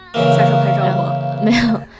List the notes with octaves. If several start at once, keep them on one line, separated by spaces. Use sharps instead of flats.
C#3 E3 A#3